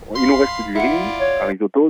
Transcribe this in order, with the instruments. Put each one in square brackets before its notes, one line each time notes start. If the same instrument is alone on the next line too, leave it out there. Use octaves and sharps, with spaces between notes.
[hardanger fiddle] F5 B5 [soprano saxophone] C6
[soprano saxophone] E4 [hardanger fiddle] F4 D5 [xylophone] E5 F#5 C#7
[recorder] C#5